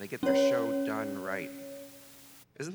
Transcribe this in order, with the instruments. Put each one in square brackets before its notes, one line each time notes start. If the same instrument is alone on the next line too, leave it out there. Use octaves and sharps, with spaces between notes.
[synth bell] C#4 C#5